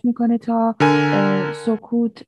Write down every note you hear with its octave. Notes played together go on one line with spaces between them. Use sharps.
D3 A#4 G#5